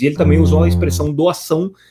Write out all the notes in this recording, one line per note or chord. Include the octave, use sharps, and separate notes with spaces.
F2